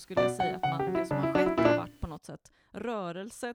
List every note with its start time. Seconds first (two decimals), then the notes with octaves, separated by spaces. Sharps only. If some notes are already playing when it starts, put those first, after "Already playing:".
0.16 B2 D5
0.40 F#3 F#5
0.63 C#3 F#5
0.79 G4
0.87 F#3
0.95 E4
1.11 C#3 D4
1.23 E4
1.35 F#3 D4
1.46 E4
1.58 A#2 E4
1.65 D4